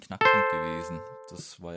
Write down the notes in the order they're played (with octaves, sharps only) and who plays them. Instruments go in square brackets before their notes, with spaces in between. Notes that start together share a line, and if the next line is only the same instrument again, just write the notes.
[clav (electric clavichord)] A4 C5